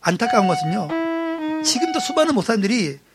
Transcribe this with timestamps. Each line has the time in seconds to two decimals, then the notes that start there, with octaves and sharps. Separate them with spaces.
0.24 F#5
0.89 E4
1.41 D#4
1.76 F#5